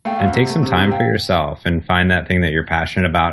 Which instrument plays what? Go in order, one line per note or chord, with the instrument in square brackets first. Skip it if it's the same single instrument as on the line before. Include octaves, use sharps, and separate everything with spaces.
[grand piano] A3 [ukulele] F5 G5
[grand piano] D2 [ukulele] F5
[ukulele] E5 F#5
[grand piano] C3
A3
C3
C3
[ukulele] F5 G5